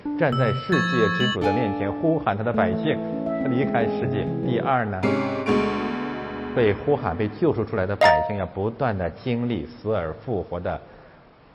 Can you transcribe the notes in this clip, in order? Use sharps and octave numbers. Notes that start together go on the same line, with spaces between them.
D4
C3 E6
F3 C#6 G#6 A6
G#3 F#7
D4 A4 F5 G5 G#5
A3
E3
C#4
E5
C4
G#3
G#4
C3
E3
F#3
G#2 C3 C#4 C7
D2 B2 G#3 C#6 D7
D#5 F5 A#5 A6